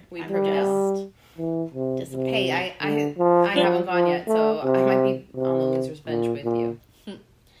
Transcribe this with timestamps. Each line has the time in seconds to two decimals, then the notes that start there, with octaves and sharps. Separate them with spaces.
0.29 G3
1.38 E3
1.74 C3
2.10 C3
2.82 D3
3.18 F3
3.55 F3
3.91 F3
4.27 A3
4.64 C3
5.36 C3
6.08 A#2
6.44 A#2